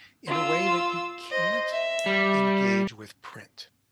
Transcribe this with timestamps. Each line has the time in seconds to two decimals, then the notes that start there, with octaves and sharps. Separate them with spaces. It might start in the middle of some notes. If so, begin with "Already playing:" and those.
0.27 F4 E6
1.31 C5 D#5
1.72 E5
2.06 G3